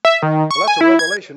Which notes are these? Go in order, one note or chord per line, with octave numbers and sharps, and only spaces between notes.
E5
D#3
C#6
G#5
E4
G#6